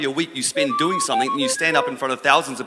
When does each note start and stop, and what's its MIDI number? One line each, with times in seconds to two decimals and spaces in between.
0.56 0.65 73
0.70 0.87 86
0.90 1.05 85
1.12 1.23 79
1.27 1.35 85
1.40 1.55 72
1.56 1.68 92
1.70 1.89 71